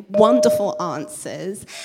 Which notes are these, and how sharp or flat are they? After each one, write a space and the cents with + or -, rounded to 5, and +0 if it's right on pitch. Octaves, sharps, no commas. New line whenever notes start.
D#5 -35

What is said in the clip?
Wonderful answers.